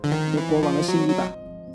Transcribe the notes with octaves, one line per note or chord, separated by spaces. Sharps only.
D3
D#3
E3
F3
F#3
F#3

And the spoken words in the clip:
和国王的新衣吧，